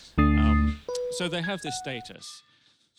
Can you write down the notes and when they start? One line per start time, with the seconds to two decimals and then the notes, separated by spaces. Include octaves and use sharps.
0.18 D2 A3 D4 D#6 A6 C7
0.89 B4
1.44 G#6
1.67 F#5